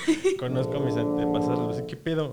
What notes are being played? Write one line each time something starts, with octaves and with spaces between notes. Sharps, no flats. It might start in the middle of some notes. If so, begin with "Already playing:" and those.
A#1 D3